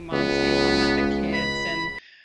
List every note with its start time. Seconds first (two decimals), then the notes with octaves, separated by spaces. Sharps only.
0.13 C#2 B3
1.33 B5